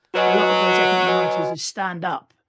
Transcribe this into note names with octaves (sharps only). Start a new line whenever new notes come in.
F#3 F#4 B4 D#5 G#5
F#4 B4 D#5 G#5